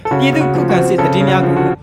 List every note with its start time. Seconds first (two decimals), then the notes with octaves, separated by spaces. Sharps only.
0.05 A4
0.11 C#3 F#4
0.33 C#3
0.41 F#4
0.55 F3
0.69 F#4
0.76 C4
0.98 C#3 A4
1.21 C#3
1.28 F#4
1.43 F3
1.57 F#4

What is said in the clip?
ပြည်သူခုခံစစ်တည်င်းများကို